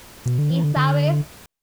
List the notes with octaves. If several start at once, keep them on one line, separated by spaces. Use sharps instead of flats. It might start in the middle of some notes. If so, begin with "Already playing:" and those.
B2
D3
E3
D3
D3